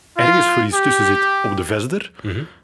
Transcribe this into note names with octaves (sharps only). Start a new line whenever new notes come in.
F4
G4